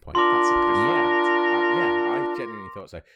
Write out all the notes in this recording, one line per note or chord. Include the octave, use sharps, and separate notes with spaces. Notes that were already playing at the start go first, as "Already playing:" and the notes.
D4 F4 A#4 C6 D6